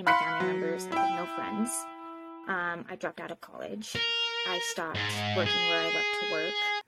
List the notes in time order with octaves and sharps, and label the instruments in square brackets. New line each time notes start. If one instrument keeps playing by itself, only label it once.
[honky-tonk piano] F5 B5 C6 F#6 B6 C#7
F#3
E4 G5
[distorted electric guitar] A#4
G#2
G#4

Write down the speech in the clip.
of my family members. I had no friends. Um, I dropped out of college. I stopped working where I loved to work.